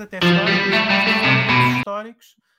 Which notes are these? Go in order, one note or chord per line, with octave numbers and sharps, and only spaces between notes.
F3
G3
A3
G3
A3
C3
B2